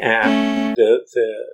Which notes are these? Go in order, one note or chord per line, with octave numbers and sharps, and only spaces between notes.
A3 C#4